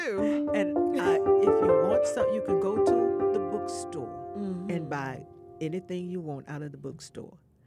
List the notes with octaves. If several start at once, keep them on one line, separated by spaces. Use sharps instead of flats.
D4
D4
F4
G4
G4
A4
A4
C5
D5
C5
G4
G4
F4
G4
G4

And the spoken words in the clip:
too. And I, if you want something, you can go to the bookstore Mm-hmm. and buy anything you want out of the bookstore.